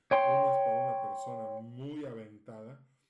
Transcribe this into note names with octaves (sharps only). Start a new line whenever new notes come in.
C#5 G5 C6